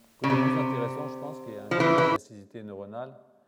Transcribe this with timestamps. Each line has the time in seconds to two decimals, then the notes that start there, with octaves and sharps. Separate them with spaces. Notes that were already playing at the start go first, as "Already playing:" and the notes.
0.24 C#3
0.30 C3
1.71 F3
1.80 E3
1.98 E3